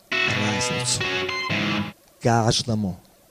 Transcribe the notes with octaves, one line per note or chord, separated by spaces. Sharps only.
E4 F#4
B2
C#4 F#4
C6
G#2 E3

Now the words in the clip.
разницу. Каждому,